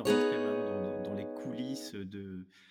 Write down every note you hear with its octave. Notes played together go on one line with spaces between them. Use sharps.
B3 D#4 G#4 C#5